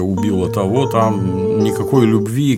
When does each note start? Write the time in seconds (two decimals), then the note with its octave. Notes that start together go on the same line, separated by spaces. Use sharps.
0.17 A#3 A#4
0.43 A2
0.69 A2
0.76 A#4
0.85 A4
0.93 G3
1.02 A4
1.18 A#2
1.44 A3
1.60 G4
1.69 A#2 A4
1.94 A3 G4